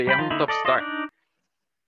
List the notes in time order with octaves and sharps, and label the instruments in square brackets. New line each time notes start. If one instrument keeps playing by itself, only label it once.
[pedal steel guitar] G3 G5 B5
F3 D#4 F4
D3 A#3 D#4 E4
A4 D5 D#5
F4 C5 D#5
D4 D#4 D5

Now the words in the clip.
ella es un top star.